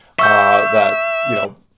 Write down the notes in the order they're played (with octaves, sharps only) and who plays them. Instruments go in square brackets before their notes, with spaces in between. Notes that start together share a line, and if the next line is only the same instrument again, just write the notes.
[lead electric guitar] E5 [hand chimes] C#6 E6 G6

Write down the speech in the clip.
uh, that you know